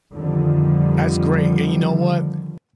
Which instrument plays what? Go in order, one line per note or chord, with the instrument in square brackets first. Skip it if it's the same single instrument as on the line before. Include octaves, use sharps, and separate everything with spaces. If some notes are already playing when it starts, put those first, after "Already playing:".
[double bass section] F2 D3 D#3 F3 G3